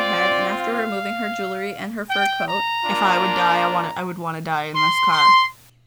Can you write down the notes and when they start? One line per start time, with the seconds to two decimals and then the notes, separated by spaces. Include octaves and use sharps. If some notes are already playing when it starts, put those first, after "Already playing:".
Already playing: C4 F4 D5
0.57 F5
2.09 G5
2.47 A#5
2.84 A#3 D4 F4
4.75 C6
5.11 C6